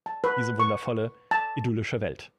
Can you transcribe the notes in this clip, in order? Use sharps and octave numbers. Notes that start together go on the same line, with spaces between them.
A5
B4
C#6
A5